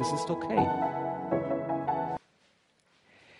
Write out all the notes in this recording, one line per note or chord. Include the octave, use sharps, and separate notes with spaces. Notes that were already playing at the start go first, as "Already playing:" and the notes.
Already playing: E2 D#3 A3 E4 G#5 B5
F#2 C#3 E3 B3 D#4 F#5 A5
E5 G#5
E2 C#3 E3 G#3 C#5 E5
C#5 E5
E5 G#5
F#5 A5